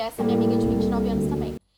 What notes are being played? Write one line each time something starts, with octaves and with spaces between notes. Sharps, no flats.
A2 G3 A#3 A4
C2
D2